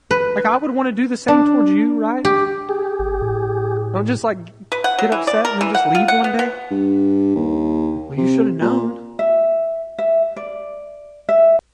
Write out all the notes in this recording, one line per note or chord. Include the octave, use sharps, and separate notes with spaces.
B4
D4
G4
G4 G#4
G#1
A2
B4
F#5
F#3
E3
D5
A#4
E3
F#5
F4
F#5
B3
B3
G2
D#2
C3
A#2
E5
E5
D5
E5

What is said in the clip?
Like I would want to do the same towards you, right? Don't just like get upset and then just leave one day. Like, well, you should have known.